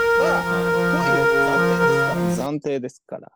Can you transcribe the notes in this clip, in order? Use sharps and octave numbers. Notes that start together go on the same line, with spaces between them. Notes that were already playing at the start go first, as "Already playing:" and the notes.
Already playing: A#4
F3
F3
F3
C#3
C#3
F3
C#3
F3